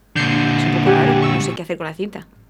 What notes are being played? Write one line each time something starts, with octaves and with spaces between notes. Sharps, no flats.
A#2 D3 G6 C7 C#7
G4 F#5 G#5
C#6 E6